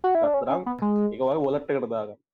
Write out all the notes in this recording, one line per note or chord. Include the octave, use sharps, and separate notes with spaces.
F#4
E4
D4
C#4
C#4
B3
G#3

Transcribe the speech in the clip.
ගත්තරම් එක වගේ වොලට්ට කරදාග